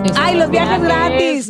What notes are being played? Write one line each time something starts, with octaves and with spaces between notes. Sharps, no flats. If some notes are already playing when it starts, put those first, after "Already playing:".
Already playing: E2 C#3 G3
F#3
E3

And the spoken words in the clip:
Sí, ¡Ay, los viajes, gratis!